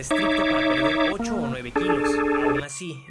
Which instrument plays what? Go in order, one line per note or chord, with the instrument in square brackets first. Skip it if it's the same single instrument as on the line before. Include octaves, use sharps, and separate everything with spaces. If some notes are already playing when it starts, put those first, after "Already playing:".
[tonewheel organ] D#4 C#5 E5 D6
A#3
D4 G#4 A4